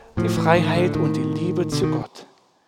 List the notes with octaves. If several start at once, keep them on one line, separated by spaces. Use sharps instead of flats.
A2 F3
E3
D#3
D3
A2 D#3
B2 D3
D#3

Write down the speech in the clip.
die Freiheit und die Liebe zu Gott.